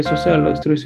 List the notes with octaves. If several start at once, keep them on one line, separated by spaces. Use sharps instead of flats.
D2 C5 F5
D2